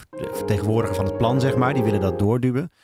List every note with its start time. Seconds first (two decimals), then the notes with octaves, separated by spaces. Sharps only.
0.13 D#3 C5
0.22 A#4
0.33 G2 G#4 C5
0.59 D#3
0.80 D#3 A#4 C#5
1.03 G2
1.15 C#5
1.22 C5
1.26 G2 A#4
1.36 G#4 C5
1.49 F2 G#4 C5
1.65 G#4
1.72 F2 G4 A#4
1.95 F3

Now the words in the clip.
vertegenwoordiger van het plan, zeg maar. Die willen dat doorduwen.